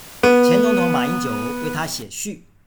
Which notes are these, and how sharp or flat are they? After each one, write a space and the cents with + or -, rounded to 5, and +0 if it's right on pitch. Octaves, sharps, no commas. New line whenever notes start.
B3 -15